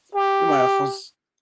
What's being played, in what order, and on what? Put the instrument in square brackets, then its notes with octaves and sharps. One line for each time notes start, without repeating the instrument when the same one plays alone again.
[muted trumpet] G4